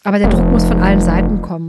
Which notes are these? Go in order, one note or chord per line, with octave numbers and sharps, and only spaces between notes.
F1